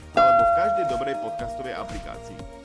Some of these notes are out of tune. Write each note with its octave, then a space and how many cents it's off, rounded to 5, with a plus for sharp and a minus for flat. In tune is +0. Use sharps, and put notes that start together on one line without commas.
F5 -35